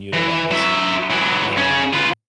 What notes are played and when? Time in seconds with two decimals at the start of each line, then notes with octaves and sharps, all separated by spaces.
0.13 E3
0.51 F#3 E5
1.10 E3 F#3
1.57 C#3 C#4
1.93 F4 B4